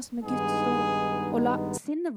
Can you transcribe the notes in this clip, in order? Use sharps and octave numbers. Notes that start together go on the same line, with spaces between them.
G2 D#3 G#3 B3 D#4 G#4